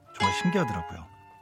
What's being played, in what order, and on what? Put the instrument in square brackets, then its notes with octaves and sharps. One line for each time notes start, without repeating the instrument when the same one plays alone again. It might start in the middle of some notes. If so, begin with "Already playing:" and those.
[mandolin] G#4 G#5 B5